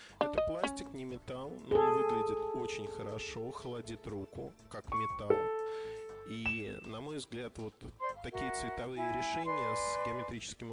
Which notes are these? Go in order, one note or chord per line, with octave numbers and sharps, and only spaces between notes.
D4
D#5
C#4
G#4 A4
C#6
A4
E7
C5 D5 C6
F5
F#4 A#4 E5 F#5
E4 G#5
B4 D5 G#5 C6